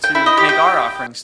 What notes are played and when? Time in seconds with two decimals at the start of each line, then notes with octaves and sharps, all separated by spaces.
0.04 G5
0.15 E4
0.26 D#5
0.38 G4
0.49 G5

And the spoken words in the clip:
to make our offerings